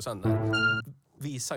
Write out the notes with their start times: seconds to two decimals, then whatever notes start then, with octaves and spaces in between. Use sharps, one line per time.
0.25 A2
0.53 F6